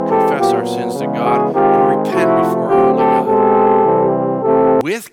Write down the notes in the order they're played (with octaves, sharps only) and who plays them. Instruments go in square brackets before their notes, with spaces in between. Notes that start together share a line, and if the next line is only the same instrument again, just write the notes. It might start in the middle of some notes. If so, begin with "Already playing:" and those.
Already playing: [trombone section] E3 G#3 C4
G4 A4
A#2 F#3 B3 F4 G4
C#3 E3 G#3 B3
F#4 G#4
D#3 G#3 C4 F4 G4
C3 F3 A3 E4 F#4
D3 F#3 A3 C4 F4 G4
G4 A4
B2 G#3 C4 G4 A4
C3 E3 G3 C4
C3 E3 A3 C4 G4 A4